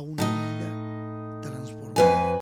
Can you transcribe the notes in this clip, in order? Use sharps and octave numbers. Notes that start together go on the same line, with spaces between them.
A2 D#4 D#5
F2 B4 G#5